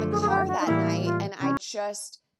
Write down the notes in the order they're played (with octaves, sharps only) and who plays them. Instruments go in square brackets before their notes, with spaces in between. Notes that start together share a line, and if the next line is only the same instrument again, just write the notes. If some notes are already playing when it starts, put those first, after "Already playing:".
Already playing: [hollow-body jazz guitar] F#2 D3 F3 A3
[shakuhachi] G#4
G#4
G4
F#4
D#4
[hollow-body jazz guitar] A2 E3 G3 A#3 [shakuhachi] E4
[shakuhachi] F4
[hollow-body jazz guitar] C3 E3 [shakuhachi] C#4